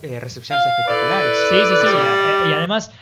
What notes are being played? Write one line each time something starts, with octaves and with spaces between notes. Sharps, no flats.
F5
E4 A4 B4 D5
G3